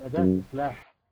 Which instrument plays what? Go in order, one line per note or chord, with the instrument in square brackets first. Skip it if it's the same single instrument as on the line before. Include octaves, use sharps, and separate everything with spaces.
[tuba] F#2